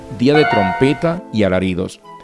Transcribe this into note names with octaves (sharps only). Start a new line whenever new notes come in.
F#5
F5
A#5